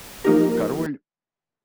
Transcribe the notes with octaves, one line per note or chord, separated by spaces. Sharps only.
F3 A#3 D#4 G4 A#4